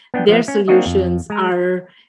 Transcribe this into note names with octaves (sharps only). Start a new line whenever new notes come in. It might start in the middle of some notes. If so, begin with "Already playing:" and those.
B3 D4 G5
F3 B3
C#4
A#3 C4 D4 D#4 F#4 D#5
F2
G#3 A#5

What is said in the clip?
their solutions are